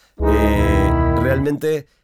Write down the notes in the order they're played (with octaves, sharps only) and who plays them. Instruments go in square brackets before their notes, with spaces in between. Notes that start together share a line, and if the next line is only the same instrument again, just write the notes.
[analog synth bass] C#2 [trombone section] F#2 E3 G#3 [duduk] D#4
[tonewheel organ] E2 B2 B5 [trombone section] D#3 [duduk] E4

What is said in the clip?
Eh, realmente